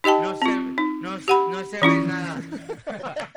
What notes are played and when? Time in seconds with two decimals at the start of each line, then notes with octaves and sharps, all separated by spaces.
0.04 D#4 G4 D#5 G5 A5
0.42 C4 F4
0.78 D#4
1.28 G4 F#5 B5
1.82 E3 C#4 E4 F4